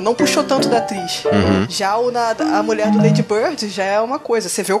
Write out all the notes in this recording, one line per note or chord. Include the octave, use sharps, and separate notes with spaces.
G3 C4 F#4 D5 G#6 B6
D3 E3 G#3 A3 C#4 F#4
D5 G5 G#5
F#5
A4 D5 D#5 F5
C4 D4 E4 G#4 B4 C#5
D#4
G#3
D#3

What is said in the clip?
Não puxou tanto da atriz. Uhum. Já o, na, a mulher do Lady Bird já é uma coisa, você vê o